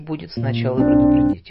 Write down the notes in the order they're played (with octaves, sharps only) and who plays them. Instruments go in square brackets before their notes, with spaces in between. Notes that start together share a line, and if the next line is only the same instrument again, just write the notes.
[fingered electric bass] A#2
[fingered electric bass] B1 [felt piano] C4 D4